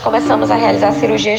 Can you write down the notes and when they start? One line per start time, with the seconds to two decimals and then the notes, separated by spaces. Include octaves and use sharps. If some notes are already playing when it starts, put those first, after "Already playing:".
0.10 D4
0.26 A#2
0.56 A#3
0.88 C#3